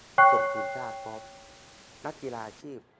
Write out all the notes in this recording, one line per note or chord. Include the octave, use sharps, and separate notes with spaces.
C#5 G5 C#6 F#6 C7